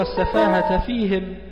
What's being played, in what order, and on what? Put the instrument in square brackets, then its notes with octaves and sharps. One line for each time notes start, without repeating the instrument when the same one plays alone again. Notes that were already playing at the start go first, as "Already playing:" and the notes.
[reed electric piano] B4
A4 A#5
[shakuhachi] E4 [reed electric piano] C#5 D#5 A#5
[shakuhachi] A5